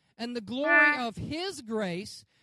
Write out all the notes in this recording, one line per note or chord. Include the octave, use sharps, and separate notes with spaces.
D4